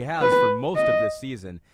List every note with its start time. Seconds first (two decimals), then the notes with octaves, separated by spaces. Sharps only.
0.22 B4
0.75 D#5